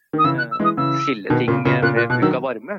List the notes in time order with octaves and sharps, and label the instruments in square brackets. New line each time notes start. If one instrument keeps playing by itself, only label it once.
[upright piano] D#3 [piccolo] D#6
[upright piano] C#3 E3 [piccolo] E6
[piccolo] F#6
E6
[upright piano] E3 G#3
[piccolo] D#6
[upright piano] C#3 E3 [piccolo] E6
[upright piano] B2 D#3
A#2 C#3
A#2 C#3
[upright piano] A#2 C#3 [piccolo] F#6
[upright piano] A#2 [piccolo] F#6
[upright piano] B2 [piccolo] F#6
[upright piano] D#3 F#3 [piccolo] E6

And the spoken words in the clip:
Eh, skille ting eh, med bruk av varme,